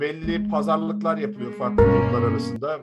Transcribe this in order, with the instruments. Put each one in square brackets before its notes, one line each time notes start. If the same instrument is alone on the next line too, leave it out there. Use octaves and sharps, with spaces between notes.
[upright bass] G#3
[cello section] G#3
[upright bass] G2 [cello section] B2 A#3 C#4 [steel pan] A#4